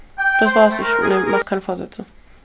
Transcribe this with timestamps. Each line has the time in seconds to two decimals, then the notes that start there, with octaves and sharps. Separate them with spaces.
0.18 G5
0.46 C5
0.70 A3
0.83 A#4
1.03 G#4
1.27 A#4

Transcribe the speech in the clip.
das war's. Ich ne, mache keine Vorsätze.